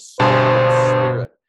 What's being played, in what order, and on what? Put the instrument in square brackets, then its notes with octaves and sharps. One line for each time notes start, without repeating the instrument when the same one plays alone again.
[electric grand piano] G1 G2 A5 [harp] B2 G#5 C6 [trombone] C5